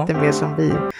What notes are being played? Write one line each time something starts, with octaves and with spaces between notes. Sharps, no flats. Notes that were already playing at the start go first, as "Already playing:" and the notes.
D3 A3 C4 G4
G3 C4 G4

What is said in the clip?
lite mer som vi